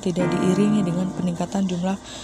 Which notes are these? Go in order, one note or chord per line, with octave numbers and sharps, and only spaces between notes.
D3 D#3 B3 F4